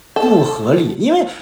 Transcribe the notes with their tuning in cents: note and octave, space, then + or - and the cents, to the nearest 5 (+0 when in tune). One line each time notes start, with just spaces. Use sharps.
A4 +0 A5 -20